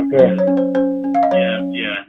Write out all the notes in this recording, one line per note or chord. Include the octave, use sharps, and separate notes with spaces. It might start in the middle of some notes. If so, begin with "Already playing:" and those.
Already playing: C#4
F#3 C5
C#5
C#4
C5
C#4 C5
C#4
F5
D#5
F#3 C#5
C#4